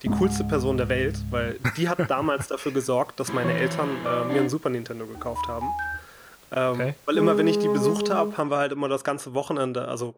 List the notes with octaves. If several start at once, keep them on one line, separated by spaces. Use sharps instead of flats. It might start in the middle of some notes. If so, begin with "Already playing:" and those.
C#2 G#2 G#3
F3 E4 C5
E3 C#5
D5 D6
D4 C5 C#5 F5
D#2
B5
G#5
G6
G#3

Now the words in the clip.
die coolste Person der Welt, weil die hat damals dafür gesorgt, dass meine Eltern äh, mir ein Super Nintendo gekauft haben. Ähm, okay. Weil immer, wenn ich die besucht habe, haben wir halt immer das ganze Wochenende, also